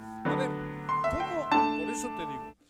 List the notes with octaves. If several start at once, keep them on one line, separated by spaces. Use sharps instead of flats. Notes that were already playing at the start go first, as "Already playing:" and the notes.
Already playing: A2
D3 F#3 B3 D4
C6
E5
G5
A3 D4 A5